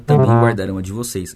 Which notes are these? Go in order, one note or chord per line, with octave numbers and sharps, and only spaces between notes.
D3
C3
A#2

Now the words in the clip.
também guardarão a de vocês.